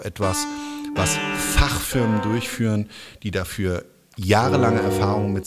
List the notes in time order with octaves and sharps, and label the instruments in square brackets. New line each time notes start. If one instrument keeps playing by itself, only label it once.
[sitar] D4
[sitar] D#2 D3 [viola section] G3
[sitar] C3 [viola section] B3 C4
[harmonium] G2 [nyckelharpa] F#4 A#4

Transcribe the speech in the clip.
etwas, was Fachfirmen durchführen, die dafür jahrelange Erfahrungen mit